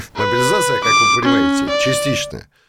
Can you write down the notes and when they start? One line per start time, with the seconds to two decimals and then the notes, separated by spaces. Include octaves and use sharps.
0.17 B4
0.84 D6
1.25 C#4
1.70 D5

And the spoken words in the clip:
Мобилизация, как вы понимаете, частичная.